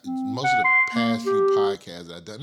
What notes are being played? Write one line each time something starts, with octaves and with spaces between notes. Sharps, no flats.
C4
F#5
C6
A#3
G4